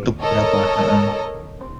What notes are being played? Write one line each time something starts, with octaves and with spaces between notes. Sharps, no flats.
A4 A#4 C#5 D#5